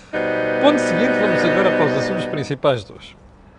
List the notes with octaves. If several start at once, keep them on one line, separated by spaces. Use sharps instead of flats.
B2 G3 B3 D#4 C5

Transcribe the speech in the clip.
ponto seguinte, vamos agora para os assuntos principais de hoje.